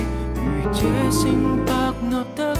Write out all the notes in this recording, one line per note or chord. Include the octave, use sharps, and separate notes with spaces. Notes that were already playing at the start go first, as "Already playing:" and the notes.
Already playing: G#3
G3
G#3
D#4
F4
F4
F4
C4
C4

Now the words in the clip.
如这声白纳得